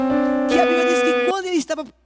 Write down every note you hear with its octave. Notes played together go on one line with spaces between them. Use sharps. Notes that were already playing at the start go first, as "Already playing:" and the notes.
Already playing: C4 C#4
D4
B3 C4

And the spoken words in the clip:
que a Bíblia diz que quando ele estava